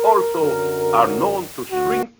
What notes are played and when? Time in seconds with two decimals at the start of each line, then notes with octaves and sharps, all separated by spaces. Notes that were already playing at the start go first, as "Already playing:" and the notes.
Already playing: A#4
0.40 F#2 D3 F#3
1.72 D2 F#4